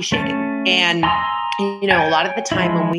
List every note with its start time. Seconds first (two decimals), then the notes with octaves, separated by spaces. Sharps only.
0.12 A3 C#4 A5
1.03 G#5 A#5 C6 D#6 E6
1.91 C#5 G5 G#5
2.52 F3 G#3 E4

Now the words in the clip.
shame. And you know a lot of the time when we